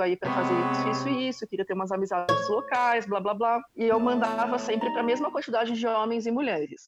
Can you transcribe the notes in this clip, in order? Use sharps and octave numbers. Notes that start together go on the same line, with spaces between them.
C3 G#3 B3 C4 C#5
C#5
E3 A3 B3 C#5 A5
G3 D#4 A#5